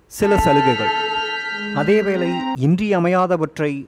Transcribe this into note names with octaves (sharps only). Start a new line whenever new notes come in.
A4 F6 G6 B6
G#3
C4 A#5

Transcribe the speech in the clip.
சில சலுகைகள். அதேவேளை இன்றியமையாதவற்றை